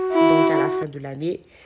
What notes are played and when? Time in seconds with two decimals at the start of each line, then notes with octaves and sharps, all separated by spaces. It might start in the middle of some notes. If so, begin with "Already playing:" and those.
Already playing: F#4
0.12 E4